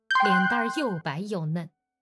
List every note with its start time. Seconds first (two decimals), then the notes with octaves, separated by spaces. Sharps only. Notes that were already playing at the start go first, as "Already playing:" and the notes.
0.11 G6
0.15 C6
0.20 G5
0.25 F#6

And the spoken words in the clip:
脸蛋又白又嫩，